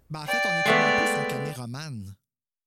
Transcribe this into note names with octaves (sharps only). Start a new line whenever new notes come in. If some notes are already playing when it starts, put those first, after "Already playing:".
D5 G5
G#3 A3 B3